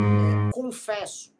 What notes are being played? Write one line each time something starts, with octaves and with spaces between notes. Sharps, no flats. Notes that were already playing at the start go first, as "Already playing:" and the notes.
Already playing: G#2